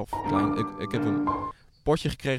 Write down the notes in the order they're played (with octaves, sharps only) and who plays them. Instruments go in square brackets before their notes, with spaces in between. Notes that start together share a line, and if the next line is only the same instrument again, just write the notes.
[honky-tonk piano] A#5
[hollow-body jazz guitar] D3 G3 A#3 D4
[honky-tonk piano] D6
[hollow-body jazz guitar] G2
D3 G3 A#3 D4
[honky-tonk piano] C6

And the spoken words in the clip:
Of klein. Ik, ik heb een potje gekregen.